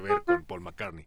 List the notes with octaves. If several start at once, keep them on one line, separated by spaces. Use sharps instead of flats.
G#4
F4